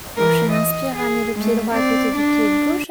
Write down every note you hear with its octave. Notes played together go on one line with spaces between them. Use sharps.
E3 A#4
D#5
G#4
G#3 A3
C4 D5
D4